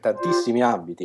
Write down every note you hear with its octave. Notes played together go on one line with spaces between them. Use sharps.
F4 G4 C5 D5